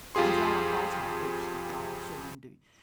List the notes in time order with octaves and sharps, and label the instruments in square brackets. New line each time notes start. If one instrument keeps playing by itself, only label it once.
[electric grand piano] F2 F4 G4 G#4 C6